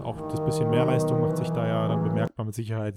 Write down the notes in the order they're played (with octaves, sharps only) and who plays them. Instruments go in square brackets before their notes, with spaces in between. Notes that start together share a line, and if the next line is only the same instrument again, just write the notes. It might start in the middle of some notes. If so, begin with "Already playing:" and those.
Already playing: [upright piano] G2 E3 A3
[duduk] D#3
[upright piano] B2 F#3 B3 D#4
[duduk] D#3
E3
[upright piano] C#2 C#3 F#3 A#3